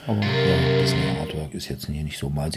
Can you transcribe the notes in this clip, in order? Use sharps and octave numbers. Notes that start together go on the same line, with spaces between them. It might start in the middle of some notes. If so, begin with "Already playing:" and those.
F#2 C3 F4 G4 A#4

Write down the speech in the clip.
Aber ja, Disney Artwork ist jetzt hier nicht so meins.